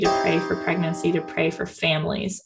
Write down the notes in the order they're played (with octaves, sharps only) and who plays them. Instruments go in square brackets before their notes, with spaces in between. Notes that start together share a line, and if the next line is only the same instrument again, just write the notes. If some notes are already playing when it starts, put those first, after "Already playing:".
[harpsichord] C4 D#4 E4 G4 C5 C#5